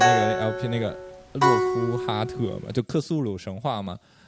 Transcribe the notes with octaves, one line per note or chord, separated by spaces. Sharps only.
F#4 G#4 A4 C#5
F#4 F#5 B5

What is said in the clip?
那个 L.P. 那个洛夫哈特嘛，就克苏鲁神话嘛，